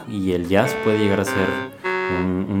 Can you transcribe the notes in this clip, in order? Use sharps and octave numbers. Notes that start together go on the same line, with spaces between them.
A3
C3
F#3